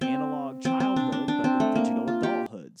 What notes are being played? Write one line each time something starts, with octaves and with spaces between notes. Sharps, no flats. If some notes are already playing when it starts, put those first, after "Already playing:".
C4
C4
C4
D4
D4
D4
C4
A3
A#3
F4
G4